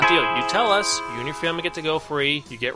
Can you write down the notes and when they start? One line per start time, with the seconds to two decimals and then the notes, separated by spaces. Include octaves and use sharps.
0.02 E4 G#4 C5 G#5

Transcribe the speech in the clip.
the deal: you tell us, you and your family get to go free. You get